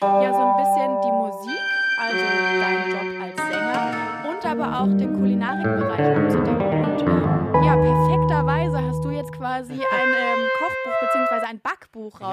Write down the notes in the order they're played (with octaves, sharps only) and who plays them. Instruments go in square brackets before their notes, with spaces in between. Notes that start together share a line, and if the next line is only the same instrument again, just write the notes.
[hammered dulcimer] G3
[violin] G6 D7
[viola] F#3
[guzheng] D#4
F#5
A#3
A4
[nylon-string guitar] A#3
D#2
G3
D#4
G3
[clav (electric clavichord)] G5
A2
C#5
D3
G#2
E2
A#3
G3
D#3
D4
F2
G#1
[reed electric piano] D#2 D#3 B4 G#5 B5
[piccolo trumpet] C5
E5